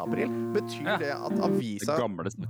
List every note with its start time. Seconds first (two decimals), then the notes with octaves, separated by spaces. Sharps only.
0.05 A#2
1.30 G3
1.44 D#3